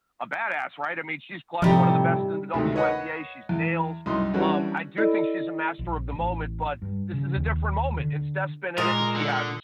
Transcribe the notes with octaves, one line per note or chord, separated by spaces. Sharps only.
A2 C3 F3 G3 D#4
D2 G#2 C3 D#3 A3
B4 C#5 D#5 F#5 B5
E2
C2 F#2 D#4 C6
E3 G3 C#4 D4 F#4
E4 A4 D5 D#5
A#1
A1
G2
C#3
D#2
D3
A#2 G#3 A#4 D#6 F7
D3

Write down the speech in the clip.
a badass, right? I mean, she's clutch, one of the best in the WNBA. She's nails. Um, I do think she's a master of the moment, but this is a different moment. And Steph's been in it, and she hasn't.